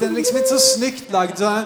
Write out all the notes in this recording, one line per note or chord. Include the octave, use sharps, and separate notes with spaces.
G4
E4
D#4
B4
C5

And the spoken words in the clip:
Den är liksom inte så snyggt lagd.